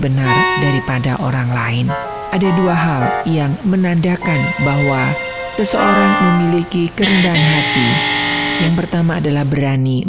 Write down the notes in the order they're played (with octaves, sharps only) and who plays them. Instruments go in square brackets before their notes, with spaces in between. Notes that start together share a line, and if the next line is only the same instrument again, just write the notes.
[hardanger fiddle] F#4 A#5
[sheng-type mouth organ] A4 C#5 F5 B5 G6
G#4 E5
D4 G4 A#5 B5 C#6
F#4 G#5 E6
F#4 G#4 A#4 D5 F5 F#5
[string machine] C5 F5 A#5 [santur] B5 [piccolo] C7
[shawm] D4 [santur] D#5 G5 [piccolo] C6
[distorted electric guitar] F#3 D#4
D4 G#4